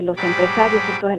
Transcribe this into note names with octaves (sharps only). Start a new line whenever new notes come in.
G#2 F#3 G3 B5 D6